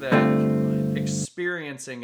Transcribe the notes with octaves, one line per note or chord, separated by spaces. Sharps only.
G2 D3 A3 C4 F4